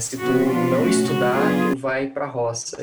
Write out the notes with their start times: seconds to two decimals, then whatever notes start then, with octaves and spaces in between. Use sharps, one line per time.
0.19 C#3 F3 B3 F#4
0.47 F3 B3 D4 F4
0.76 B2 A3 C#4 F#4
1.04 C#3 F3 G#3 F#4
1.33 C#3 F#3 B3 D4 F4 G#4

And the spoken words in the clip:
Se tu não estudar, tu vai para a roça.